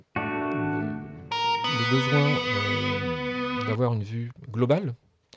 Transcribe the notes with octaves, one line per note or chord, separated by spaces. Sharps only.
A3 D4 F#4
A#4
B3